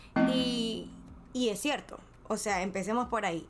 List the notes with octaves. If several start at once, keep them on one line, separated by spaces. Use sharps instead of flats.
F3 A3 B3 C4 E4 D#5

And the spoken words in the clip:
Y, y es cierto, o sea, empecemos por ahí.